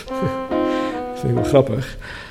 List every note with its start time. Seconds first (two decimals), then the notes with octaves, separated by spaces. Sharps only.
0.09 C4
0.51 C4 D#4 F4
0.94 B3
1.37 D#4 F4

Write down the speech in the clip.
dat vind ik wel grappig,